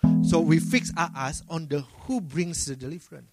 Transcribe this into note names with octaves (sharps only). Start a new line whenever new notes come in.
E3 G#3 B3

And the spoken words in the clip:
So we fix our eyes on the who brings the deliverance.